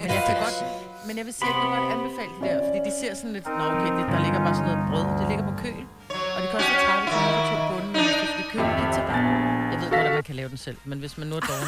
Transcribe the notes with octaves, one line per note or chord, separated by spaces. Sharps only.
F#3 F4 F#4 B4 D#5 F5
C3 B3 G4 B5 C6 D7
C#4 D5
C4 D#4 A#4
F3
G2 D3 E3 C#4 D#4 F4
D#4
D2
F#3 C#5
C#4 F#4 G4
D#3 E4
D4 D#4
G#1 F2 G4 E5
A#1 B3 G#5 A6
F#4 A4 F5 A#6 B6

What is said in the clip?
Men jeg kan Dims. godt, men jeg vil sige, jeg kan godt anbefale de der, fordi de ser sådan lidt, nå okay, det, der ligger bare sådan noget brød. Det ligger på køl, og de koster 30 kroner for to bunde, men hvis du skal købe en pizzadej, jeg ved godt, at man kan lave den selv, men hvis man nu er dårlig,